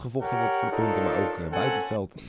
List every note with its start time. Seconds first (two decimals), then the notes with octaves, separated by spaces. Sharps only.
0.20 G4 A#4 C#5 F#5
0.71 D4 D#4 F4 A4 A#4 C#5
1.51 A#3 C4 C#4 A4 F#5 G#5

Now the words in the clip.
gevochten wordt voor de punten, maar ook eh, buiten het veld.